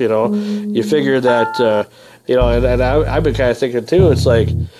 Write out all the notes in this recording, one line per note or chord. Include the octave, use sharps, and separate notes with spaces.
G#3
A5 F6
G#1
F2 A#2 D#3